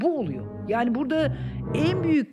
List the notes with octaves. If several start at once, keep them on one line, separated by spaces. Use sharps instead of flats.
G1 G#2 G#3
C2 B2
A2 C3 D#3 E3 F#3 A3